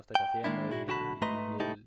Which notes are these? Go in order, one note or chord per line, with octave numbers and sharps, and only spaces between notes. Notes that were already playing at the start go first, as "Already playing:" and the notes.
G5
D#3 G#3 A#3 D4 E4
A#2 E4 F#4
B1 D3 F#4 G5 A5 B5
G#2 A3 B4 D#5 A#5 C6
C2 A2 D#4 E4 G4 A4